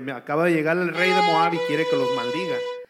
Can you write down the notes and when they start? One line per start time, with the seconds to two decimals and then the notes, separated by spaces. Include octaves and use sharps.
0.96 G#4
1.52 B4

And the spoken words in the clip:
me acaba de llegar el rey de Moab y quiere que los maldiga.